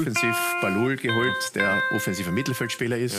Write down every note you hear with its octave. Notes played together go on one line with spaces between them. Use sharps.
F4
C5
C5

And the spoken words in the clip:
offensiv Balul geholt, der offensiver Mittelfeldspieler ist.